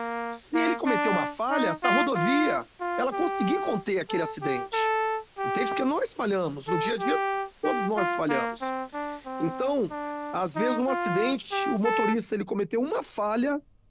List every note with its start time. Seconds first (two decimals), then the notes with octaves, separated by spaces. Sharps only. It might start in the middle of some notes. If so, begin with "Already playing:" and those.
Already playing: A#3
0.54 A#3
0.87 D4
1.51 D#4
1.83 F4
2.15 F4
2.81 F4
3.13 G4
4.09 A4
4.42 G4
4.73 A4
5.38 G4
6.68 A4
7.00 G4
7.64 G4
7.97 F4
8.29 A#3
8.61 C4
8.94 D4
9.26 C4
9.91 D4
10.55 D#4
10.88 F4
11.52 G4
11.85 A4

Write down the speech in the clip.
Se ele cometer uma falha, essa rodovia, ela conseguir conter aquele acidente. Entende? Porque nós falhamos, no dia a dia, todos nós falhamos. Então, às vezes, um acidente, o motorista ele cometeu uma falha